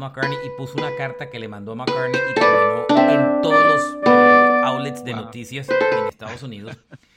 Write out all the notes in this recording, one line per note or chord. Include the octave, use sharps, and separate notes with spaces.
B4
B4
B4
C5
A4 B4 D5
D4
C4 E5
D5
B3 D5
B4 C5
A4
B4